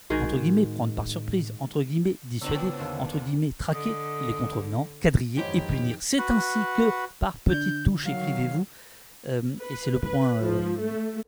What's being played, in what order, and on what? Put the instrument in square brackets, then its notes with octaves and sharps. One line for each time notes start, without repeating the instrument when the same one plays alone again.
[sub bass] B1 [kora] D#3 G#3 F#4
[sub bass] A2
[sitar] G#2 C4 D4 [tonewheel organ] C#3 C#5 E6 [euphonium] B3 [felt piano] F4
[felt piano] D#2 D3
[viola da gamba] D3 [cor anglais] D#5
[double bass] F2 D#3 [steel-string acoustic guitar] G#2 E4 [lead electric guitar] G4 [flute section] C#5 D#5
[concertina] F#4 B4 F#5
[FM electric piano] D3 D4 [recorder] G6
[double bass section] D#3 F#3 [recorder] F5
[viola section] B4
B4
F3
A3